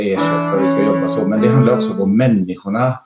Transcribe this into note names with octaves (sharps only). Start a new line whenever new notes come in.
E3 D4
E3 C#4
A3